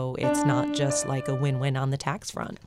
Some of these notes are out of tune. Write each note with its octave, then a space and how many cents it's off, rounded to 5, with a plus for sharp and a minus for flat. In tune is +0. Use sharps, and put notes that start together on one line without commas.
D4 +0
D5 +5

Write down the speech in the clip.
it's not just like a win win on the tax front.